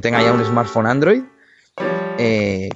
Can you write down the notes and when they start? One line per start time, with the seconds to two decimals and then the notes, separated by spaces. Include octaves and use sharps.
0.13 A3 C#4 F#4 G4 A4 A#4
1.78 F3 G3 C#5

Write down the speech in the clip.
tenga ya un smartphone Android eh,